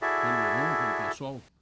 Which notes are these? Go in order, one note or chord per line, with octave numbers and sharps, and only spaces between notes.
E4 F#4 G#4 A4 D5 E5